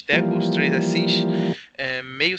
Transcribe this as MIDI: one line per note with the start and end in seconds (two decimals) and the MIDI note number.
0.13 1.52 52
0.13 1.52 53
0.13 1.52 55
0.13 1.52 58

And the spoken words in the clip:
tackles, três assists, é, meio